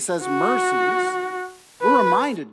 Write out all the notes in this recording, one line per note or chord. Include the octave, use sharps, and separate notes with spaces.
F#4
B4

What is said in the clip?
says mercies, we're reminded